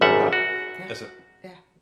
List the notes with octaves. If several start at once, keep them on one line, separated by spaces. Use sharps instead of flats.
G#1 F#2 G3 E5 F#5
F#4